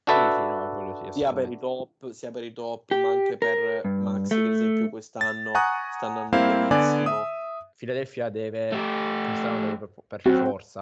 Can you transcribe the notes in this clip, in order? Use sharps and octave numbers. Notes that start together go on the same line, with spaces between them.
D4 F#4 A4 B4 E5
G4
A#4
G2
A3
A6
F#5 G#5 A#5 C#6 D#6 F#6
G3 A#3 C4 E4 C5 F5
D3 B3 D5 G#5 D6
E5 D#6
A3 G4
F#2 C4 F#4